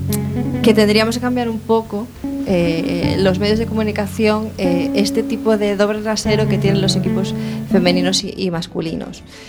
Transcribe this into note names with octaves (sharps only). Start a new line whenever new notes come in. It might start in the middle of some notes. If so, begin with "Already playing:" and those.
Already playing: F#2 C#3
G#3
B3
C#4
B3
G#3
C#4
D4
C#4
F#2 D3 D4
C#4
E2 C#3 A3
G#3
E3
F#3
A3
A3
B3
C#4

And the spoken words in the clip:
tendríamos que cambiar un poco eh, los medios de comunicación eh, este tipo de doble rasero que tienen los equipos femeninos y, y masculinos.